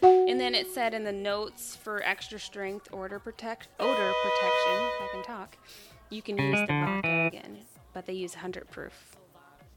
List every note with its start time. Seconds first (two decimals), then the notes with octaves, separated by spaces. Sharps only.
0.02 F#4 F#5
3.81 B4 D#5
6.39 C#3
6.53 G#3
6.69 D3
6.87 G3
7.04 E3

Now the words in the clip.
And then it said in the notes for extra strength odor protect odor protection, if I can talk, you can use the vodka again, but they use 100 proof.